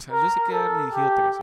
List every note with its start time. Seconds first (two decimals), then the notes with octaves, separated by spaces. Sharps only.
0.12 A#4
0.52 A4
0.93 G4